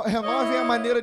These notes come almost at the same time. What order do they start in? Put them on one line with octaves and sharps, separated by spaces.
D#5 C#5 E4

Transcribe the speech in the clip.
renovem a maneira